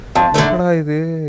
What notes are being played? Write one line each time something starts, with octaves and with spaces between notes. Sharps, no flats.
F2 A5
D3 A3 D#4